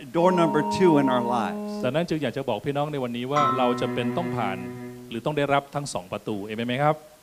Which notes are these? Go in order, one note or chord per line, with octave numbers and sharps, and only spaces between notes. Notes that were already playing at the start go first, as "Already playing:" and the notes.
G#3 A#5
B2 C6 D#6 E6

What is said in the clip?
door number two in our lives. ดังนั้นจึงอยากจะบอกพี่น้องในวันนี้ว่าเราจะเป็นต้องผ่านหรือต้องได้รับทั้งสองประตูเอเมนไหมครับ